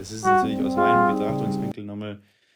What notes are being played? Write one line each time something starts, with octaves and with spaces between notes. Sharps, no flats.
G3 F#4
C4
C4
F4 G#4
G3
D#4
C#3
G3